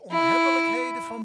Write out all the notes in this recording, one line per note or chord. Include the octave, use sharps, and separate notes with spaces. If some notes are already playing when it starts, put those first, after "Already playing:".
E4